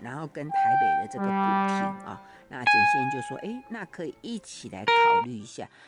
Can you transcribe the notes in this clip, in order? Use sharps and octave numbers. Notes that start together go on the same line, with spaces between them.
G5
G3
G#5
A#4